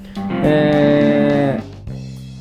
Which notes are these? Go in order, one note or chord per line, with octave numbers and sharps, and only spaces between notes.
G2
C3 F3
C3
G2
C3
A2
A2
A2
A2
A2